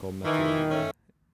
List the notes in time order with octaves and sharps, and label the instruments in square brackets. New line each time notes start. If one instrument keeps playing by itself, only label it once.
[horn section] D#3 [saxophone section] E3
[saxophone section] A3 C#4